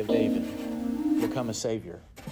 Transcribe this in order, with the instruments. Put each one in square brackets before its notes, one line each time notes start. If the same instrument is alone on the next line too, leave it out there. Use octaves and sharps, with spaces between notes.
[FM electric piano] A#3 C4 D4 D#4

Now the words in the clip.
of David, will come a Savior